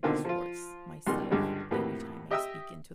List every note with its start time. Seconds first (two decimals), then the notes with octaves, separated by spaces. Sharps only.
0.03 B2 D3 D#3 A#3 C4 F4
0.25 F3 F4
1.07 C#2 B2 D#3 G3 C6
1.30 C#2 G2 D3 G3 G#3
1.71 F2 A2 A#3 F#4 G4 B4
2.31 G4 D#5 E5 G5 D#6 E6